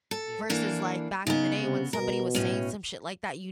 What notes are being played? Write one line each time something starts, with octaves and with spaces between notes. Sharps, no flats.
A4
E3 A#3 D4
C#3 B3 D#4
C3
B2 A#4
A2 C#4